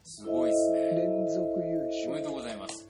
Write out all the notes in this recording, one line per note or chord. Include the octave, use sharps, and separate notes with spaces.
E4 A4 C5 D#5 E5